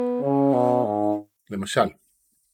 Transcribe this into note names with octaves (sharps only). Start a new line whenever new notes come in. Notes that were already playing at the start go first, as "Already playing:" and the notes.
Already playing: B3
C#3 C#4
B2
G#2 D#4